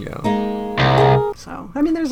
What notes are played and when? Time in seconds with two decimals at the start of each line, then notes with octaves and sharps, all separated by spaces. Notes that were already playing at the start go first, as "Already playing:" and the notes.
0.24 G#3 A#3 D#4
0.79 C2
0.98 G#4 A#4